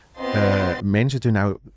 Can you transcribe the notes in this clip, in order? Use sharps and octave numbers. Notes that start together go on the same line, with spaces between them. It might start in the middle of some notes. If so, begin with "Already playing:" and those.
B3 C4 F4 D#5 C6 A6